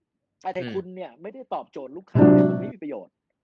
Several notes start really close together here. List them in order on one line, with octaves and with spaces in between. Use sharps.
C3 D4 F#3